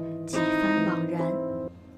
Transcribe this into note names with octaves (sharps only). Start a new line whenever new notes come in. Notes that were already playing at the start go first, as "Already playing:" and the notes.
Already playing: E3
C4 D#4 E4
E3
C4 E4